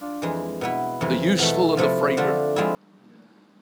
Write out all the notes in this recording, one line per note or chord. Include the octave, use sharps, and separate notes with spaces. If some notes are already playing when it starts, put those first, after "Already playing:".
Already playing: D4 F4
F2 E3 G#3
B2 B3 E4
F2 C3 E3
E2 B2 A3
C3 F3 A3 E4
D3 A3 D4 F4
F3 G#3 C4 E4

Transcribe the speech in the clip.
the useful and the fragrant.